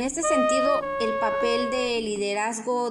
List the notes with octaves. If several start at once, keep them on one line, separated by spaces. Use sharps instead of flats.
D#5
C#5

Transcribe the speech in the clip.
este sentido, el papel de liderazgo